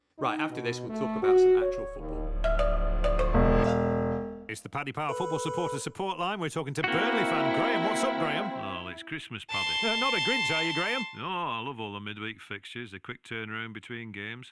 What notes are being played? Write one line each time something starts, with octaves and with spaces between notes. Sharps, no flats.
D#4
B2
A3
F#4
C#5
D#2
E1
A4 B4 B5
A#3 C4 E4 F#4
A5 C6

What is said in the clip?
Right, after this, we'll talk about some actual football. It's the Paddy Power Football Supporter Support Line. We're talking to Burnley fan Graham. What's up, Graham? Well, it's Christmas, Paddy. Uh, not a Grinch, are you, Graham? No, I love all the midweek fixtures, the quick turnaround between games.